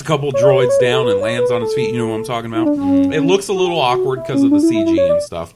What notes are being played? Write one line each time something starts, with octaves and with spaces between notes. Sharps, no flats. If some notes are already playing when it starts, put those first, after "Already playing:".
C#5
D5
C#5
B4
C#5
B4
A4
B4
C#5
B4
B4
A4
E4
D4
C#4
F#4
G4
F#4
E4
C#4
D4
E4
E4
E4
C#5
D5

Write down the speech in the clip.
a couple droids down, and lands on his feet. You know what I'm talking about? It looks a little awkward because of the CG and stuff,